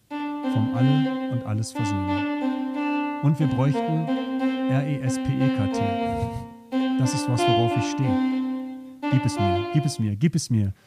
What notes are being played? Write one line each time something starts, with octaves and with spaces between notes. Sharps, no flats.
D4
C4
C4
D4
D4
C4
D4
C4
A#3
C4
C4
C4
C4
A#3
C4
D4
F4
D4
C4
D4
F4